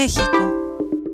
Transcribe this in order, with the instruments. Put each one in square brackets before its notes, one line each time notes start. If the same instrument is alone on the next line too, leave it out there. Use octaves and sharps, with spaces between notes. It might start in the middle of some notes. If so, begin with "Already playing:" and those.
[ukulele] D4 C5
[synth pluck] E4 G4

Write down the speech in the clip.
México,